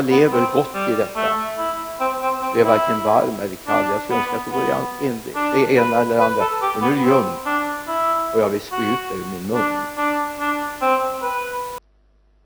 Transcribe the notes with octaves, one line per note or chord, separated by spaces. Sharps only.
B3
C4
G3
A3
E4
C4
C4
C4
E4
D4
B3
B3
D4
B4
B4
A4
G4
B3
C4
D4
E4
F#4
D4
D4
D4
C4
B4